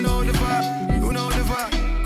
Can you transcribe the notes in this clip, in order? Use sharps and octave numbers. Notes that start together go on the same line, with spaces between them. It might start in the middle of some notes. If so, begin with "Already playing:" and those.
Already playing: F#3
C#3
C#3 F#5
F#3
C#3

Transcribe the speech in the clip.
know the vibe, you know the vibe.